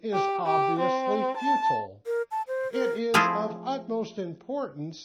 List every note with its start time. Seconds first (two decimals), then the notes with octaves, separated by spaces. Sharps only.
0.13 G4
0.46 G4
0.80 C4
1.37 A5
2.06 A#4
2.31 A5
2.48 C5
2.73 A#4
3.14 F3 A3 C4 E4 F4 G#4